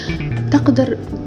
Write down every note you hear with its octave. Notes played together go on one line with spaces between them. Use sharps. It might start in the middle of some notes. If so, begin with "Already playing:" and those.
E3
D3
A#2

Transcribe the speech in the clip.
تقدر